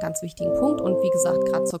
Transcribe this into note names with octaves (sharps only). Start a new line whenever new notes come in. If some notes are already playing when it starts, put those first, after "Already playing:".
Already playing: D#5
A2 A3 C4 D5
C5
C3 G3 C4